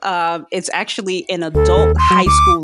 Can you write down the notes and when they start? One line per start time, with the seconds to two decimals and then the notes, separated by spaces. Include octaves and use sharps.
1.55 D2 A4
1.77 D#2
1.98 C6
2.11 F#3
2.26 D2 D6